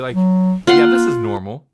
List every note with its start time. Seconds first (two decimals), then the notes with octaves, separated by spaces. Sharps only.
0.14 F#3
0.67 A#3 F4 F#5 C6